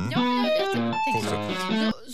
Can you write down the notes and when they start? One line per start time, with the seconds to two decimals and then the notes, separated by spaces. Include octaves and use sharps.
0.16 B3
0.44 D#5
0.59 G4
0.74 A#2
0.93 A5
1.22 G#2
1.49 F#3
1.70 A3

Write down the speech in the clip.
Ja, jag, jag tänker så. Så.